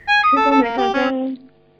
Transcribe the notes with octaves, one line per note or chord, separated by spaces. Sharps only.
G#5
D#6
A4
A4
A#3
G4
C#4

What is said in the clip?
师兄们上香，